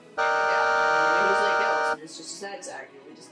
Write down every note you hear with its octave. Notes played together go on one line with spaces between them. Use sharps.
A#4 D5 D#5 G5 F6 F#6